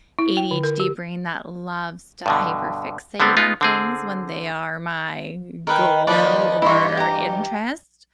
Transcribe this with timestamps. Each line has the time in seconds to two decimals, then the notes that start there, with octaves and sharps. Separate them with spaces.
0.19 E4
0.37 G5
0.51 D3
0.63 A#4
0.80 G4
2.26 G2 B2 D3
3.20 D3 G3 B3 C4
3.37 G#3 B3 D#4 F4
3.61 D3 C4 G#4
5.67 D#3 A#4 B4 G5
6.07 D#3 F3 A#3 B4 D5 A5
6.62 G2 E3 E4 C6 C#6
6.97 G4 A#5